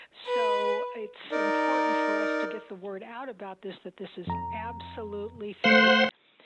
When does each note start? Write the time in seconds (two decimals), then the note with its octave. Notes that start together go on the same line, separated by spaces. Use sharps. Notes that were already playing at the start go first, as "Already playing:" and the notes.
0.26 B4
1.31 D#4 A#4 D5
4.27 F2 A#5
5.64 A3 C5 F5 F#5 C6